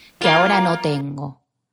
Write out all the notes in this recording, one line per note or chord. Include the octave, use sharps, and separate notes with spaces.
A#3 F4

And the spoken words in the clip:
que ahora no tengo?